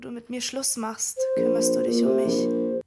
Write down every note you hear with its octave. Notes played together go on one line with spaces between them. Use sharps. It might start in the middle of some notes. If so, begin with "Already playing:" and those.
C5
A#1
A#2 A#3
C3 C5
A#1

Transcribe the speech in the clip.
du mit mir Schluss machst, kümmerst du dich um mich.